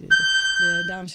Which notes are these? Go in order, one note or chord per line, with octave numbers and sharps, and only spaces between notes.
G6